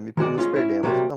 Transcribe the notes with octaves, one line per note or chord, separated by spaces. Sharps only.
D#3 G#3 F#4 D5
G#3 C#4 F4
C#4 E4
C3 F#3 G3 A3 A#3